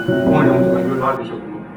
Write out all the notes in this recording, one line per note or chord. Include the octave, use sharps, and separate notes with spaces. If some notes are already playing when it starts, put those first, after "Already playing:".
Already playing: F#6
C3 F#3
C2
C3 F#3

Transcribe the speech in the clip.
本読むとかいろいろあるでしょうけども、